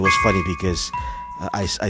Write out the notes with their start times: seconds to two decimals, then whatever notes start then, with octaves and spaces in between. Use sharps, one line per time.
0.04 C#6 D6 G#6 C7 C#7 D#7
0.93 B5